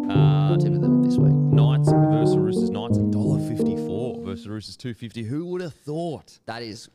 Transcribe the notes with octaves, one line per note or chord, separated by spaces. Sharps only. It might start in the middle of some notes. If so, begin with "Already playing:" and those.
Already playing: B3 D4
D3
F3
B3
D3
D3
D#3
F#3
A#3
G#2
D#3
A#3